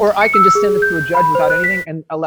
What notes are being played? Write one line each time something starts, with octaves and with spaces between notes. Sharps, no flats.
C#7
E6
G#4
G6
B5
C5
F#6
B6